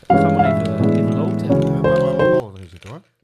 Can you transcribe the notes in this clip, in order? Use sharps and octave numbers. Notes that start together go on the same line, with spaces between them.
G2 E3 G#3 C#4 F5
F5
E5
A2 E3 G#3 B3 D4
D2 C#3 E3 G#3 C#4
C5
D#3 F#3 C5